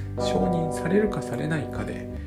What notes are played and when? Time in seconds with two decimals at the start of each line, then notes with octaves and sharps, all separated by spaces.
0.18 B2 G3